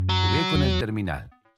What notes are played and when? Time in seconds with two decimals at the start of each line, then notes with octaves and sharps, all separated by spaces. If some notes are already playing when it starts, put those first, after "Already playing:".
Already playing: F#2
0.09 F#3
0.55 E2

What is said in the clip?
jugué con el terminal.